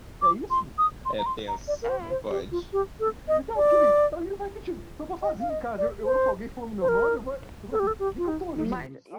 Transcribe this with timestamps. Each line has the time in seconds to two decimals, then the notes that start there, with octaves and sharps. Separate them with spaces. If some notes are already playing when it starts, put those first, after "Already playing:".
0.22 D6
0.50 C6
0.78 D#6
1.05 C6
1.18 A#5
1.26 C6
1.48 A#5
1.68 D5
1.82 A#4
1.89 C5
2.10 C5
2.31 G4
2.52 F4
2.73 G4
3.00 A4
3.28 D#5
3.56 D5
5.22 D#5
5.41 F5
5.50 D#5
5.78 D5
6.05 C5
6.81 C5
6.89 A#4
7.72 A4
7.80 G4
7.87 A4
7.99 G4
8.18 F4
8.28 D#4
8.55 D#4